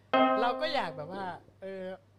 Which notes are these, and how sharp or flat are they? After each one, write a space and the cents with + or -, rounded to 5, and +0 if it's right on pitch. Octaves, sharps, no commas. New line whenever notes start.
C4 +0 D#5 +45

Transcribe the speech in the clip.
เราก็อยากแบบว่าเออ